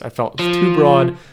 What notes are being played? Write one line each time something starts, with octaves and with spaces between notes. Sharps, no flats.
F3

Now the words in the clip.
I felt it was too broad